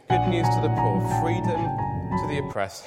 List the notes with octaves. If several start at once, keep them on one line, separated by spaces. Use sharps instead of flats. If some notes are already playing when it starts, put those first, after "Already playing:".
A#1 F#5 G#5
F#3
A#1 G#5 A#5
A2
A#1 G#5 A#5
F#3
A#5
A#1 G5 A5
A2
F#3 A5
G#5
C#3 G5 A5
F#1 G#5 A#5
F2
F#3 A5 B5
C#3